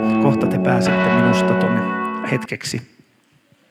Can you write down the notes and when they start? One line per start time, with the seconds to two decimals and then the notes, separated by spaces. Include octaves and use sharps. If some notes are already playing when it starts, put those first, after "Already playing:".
Already playing: A2 A3 F#4
0.37 F#2
0.87 A3 F#4 B4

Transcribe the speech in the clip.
Kohta te pääsette minusta tuonne hetkeksi